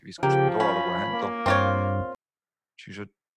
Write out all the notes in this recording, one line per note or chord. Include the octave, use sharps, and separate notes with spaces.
C#3 F3 A#3 G4 G5
C#4 B5
A#3
G2 C4 F4 C#5